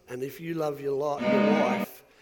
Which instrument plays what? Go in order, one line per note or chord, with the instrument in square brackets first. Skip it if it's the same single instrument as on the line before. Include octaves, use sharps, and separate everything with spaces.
[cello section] G3 G#3 A#3 B3 D#4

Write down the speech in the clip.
And if you love your, lo- your wife